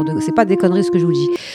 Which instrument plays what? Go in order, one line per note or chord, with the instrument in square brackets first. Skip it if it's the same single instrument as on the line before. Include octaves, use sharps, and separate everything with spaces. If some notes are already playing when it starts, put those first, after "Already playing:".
Already playing: [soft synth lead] D#4
F4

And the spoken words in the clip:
c'est pas des conneries ce que je vous dis.